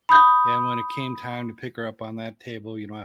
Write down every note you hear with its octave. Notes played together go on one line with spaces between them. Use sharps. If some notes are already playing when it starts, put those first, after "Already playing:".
B5 D#6 G6